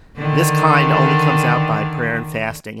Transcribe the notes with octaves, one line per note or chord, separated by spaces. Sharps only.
D3 D#3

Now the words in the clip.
this kind only comes out by prayer and fasting.